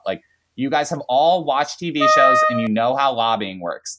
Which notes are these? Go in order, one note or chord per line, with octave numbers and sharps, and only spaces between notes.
D#5